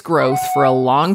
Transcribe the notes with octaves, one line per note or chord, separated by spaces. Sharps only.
C6
E5
F#5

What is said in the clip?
growth for a long